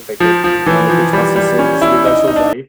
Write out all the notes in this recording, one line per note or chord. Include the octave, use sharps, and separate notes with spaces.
F3
F3
E3
F3
G3
G3
C#4
E4
D#4
D#4
D4